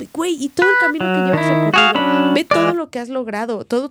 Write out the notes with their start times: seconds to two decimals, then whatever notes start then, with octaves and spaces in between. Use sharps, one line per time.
0.62 B4
1.01 F#3
1.33 D#3 E4
1.74 F#4 G#4 F5
1.95 F#3 C#4 D4 B5
2.51 E3 G#3 D5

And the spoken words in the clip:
Güey, y todo el camino que llevas recorrido, ve todo lo que has logrado, todo